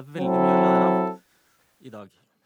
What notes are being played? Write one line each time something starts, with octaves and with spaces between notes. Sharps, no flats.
F#3 C4 E4 A4